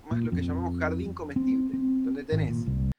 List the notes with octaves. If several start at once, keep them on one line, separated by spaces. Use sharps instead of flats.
A#2
F2
C4
C4
G#1
A#2
C2